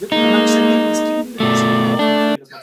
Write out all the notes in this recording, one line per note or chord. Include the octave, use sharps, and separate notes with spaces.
G#3 A#3 D#4
B2 A3 D5
A3 D4